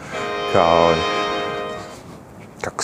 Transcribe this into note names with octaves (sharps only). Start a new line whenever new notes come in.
G#2 A#3 C4 C5 D#5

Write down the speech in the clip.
kao ovaj, kako